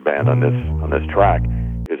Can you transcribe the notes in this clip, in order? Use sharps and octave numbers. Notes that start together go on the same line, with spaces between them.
B2
D#2
A#1